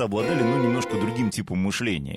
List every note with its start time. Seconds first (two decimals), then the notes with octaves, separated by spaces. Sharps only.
0.19 B3 C4 F4 F#4 A#4 B4
0.90 F4 A4 A#4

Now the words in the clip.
обладали ну немножко другим типом мышления.